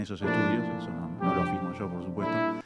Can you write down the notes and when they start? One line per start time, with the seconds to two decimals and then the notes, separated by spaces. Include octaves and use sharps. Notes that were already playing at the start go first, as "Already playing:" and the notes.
0.23 A#2 F3 A3 D4 E4 A#4
1.21 F2 C3 G3 D4 G4
2.20 A#2 G3 D4 E4 A4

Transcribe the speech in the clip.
esos estudios, eso no, no lo afirmo yo, por supuesto,